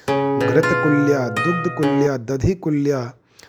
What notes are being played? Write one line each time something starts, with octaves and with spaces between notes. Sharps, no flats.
C#3
B2
F4
D#5
C#3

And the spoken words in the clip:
घृतकुल्या दुग्धकुल्या दधिकुल्या